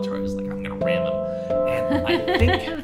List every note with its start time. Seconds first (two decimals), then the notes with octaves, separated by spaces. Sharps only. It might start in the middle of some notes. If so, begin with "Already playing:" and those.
Already playing: G3 B4
0.12 D4
0.46 D3
0.81 F3 C5 E5
1.15 A3
1.50 D4 C5 E5
1.84 F3
2.19 B2 A4 C5
2.53 A3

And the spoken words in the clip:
Charlie's like, I'm going to ram him. And I think,